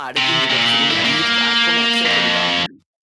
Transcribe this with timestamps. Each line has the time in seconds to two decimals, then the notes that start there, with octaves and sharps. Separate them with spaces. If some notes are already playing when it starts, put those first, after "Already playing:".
0.17 C3
0.50 A#2
0.91 G2 E4
1.04 A#3
2.06 F2